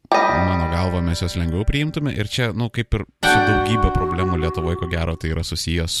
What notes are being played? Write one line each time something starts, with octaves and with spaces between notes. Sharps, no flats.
G3 D#5
D4 F#4 F#5 G5